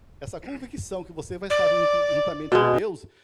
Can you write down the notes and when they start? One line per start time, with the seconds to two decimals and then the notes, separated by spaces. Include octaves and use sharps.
1.50 D5
2.52 B2 G#3